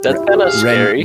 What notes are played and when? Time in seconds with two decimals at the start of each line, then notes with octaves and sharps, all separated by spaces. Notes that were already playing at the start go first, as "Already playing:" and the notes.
Already playing: G4
0.12 E4
0.20 F4
0.28 F#4
0.36 G4
0.44 G#4 F5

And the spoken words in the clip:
That's Re- kinda scary.